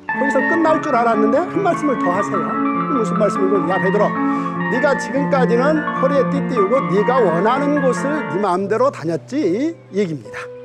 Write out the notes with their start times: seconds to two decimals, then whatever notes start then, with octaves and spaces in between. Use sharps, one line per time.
0.09 A5
0.14 A3
0.24 A5
0.33 C#4
0.39 A#5
0.53 C#3 C#6
0.69 E3 D6
0.83 E6
0.94 A3
1.00 D6
1.14 C#4 D6
1.35 C#3
1.54 E3
1.74 A3 C#6
1.89 C#6
1.94 C#4
2.04 A#5
2.14 C#3
2.19 D6
2.34 A3 E6
2.49 E6
2.54 C#4
2.65 D6
2.75 F3
2.80 E6
2.95 F3 D6
3.15 A3 E6
3.35 C#4 D6
3.55 F3 D6
3.70 F3 A#5
3.86 A#5
3.95 A3
4.01 C#6
4.15 C#4 E6
4.31 F3 D6
4.45 C#6
4.56 F3 A#5
4.75 A#3 A5
4.96 D4
5.16 F3
5.37 F3
5.57 A#3
5.76 D4
5.87 C#6
5.96 F3 D6
6.16 F3
6.36 A#3
6.57 D4 D6
6.76 F3 C#6
6.97 F3 A#5
7.17 A3 C#5
7.37 D4
7.56 F3
7.77 F3 C#5
7.97 A3 A#4
8.17 D4 A#4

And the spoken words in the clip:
거기서 끝날 줄 알았는데 한 말씀을 더 하세요. 무슨 말씀인 야 베드로 네가 지금까지는 허리에 띠띠우고 네가 원하는 곳을 네 마음대로 다녔지 얘기입니다.